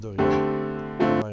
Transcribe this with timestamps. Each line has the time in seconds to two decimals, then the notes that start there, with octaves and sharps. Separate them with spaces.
0.18 D3 A3 C4 G4
0.99 D3 A3 C4 F4